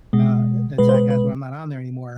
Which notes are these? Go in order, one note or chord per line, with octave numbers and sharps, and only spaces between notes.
B2 G#3
B2 G#3 B4
C5
B4
B4